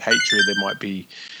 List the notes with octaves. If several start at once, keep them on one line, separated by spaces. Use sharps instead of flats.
F#6
C7
A6
G6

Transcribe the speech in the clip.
hatred, there might be